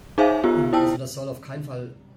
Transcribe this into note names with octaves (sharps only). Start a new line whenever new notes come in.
D#4 G#4 C5 E5 F5 G#5
B3 F4 G4
E4 C5 G5 A5 E6